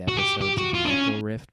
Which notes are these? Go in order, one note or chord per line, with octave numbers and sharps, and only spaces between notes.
F#4
G4
G4
F#4
F4
D4
C#4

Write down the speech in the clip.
episodes of the Echo Rift